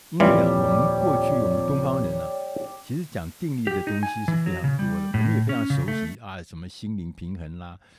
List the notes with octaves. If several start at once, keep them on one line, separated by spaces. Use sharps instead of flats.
D#1 F2 E3 G3 F4 C#5 D5
G4
D#4
G#5
E3
F#3
C#3
G3
A2
C#4
C#3
A3